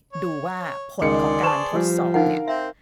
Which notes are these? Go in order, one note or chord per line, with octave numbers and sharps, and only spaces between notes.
C#5
C#2 D#3 G#4 D5 C6 C#7
B4 C5 A5 C#6 E7
F3 G3
D3 D#4 A#4 F5 F#5
C4 C5 E5